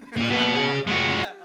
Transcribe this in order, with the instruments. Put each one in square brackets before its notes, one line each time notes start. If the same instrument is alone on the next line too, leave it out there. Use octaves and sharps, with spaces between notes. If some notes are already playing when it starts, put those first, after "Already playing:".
[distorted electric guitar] A#3 F4
[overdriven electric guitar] B2 B3 [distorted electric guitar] A#3 B4
[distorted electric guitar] G#4 C#5
[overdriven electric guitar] G#3 F#4 [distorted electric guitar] A3 F4